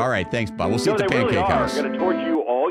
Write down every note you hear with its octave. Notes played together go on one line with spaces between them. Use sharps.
A3
G3 B3
G3 B3
A3 C4
C4 E4